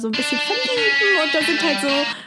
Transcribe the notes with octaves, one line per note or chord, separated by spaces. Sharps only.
D4
C#4
A3
G3
A#3